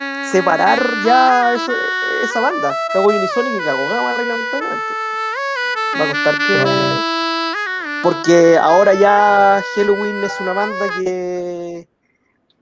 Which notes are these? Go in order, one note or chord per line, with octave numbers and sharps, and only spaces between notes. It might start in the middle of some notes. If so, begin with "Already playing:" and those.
Already playing: C#4
C#4
D4
E4
G#4
F#4
E4
F#4
B4
D5
E5
E5
E5
C#5
B4
A4
C#5
B4
A4
C#4
D4
D4
E4
G#4
F#4
D4
E4
F#4
F#4
G#4
A4
B4
C#5
G#4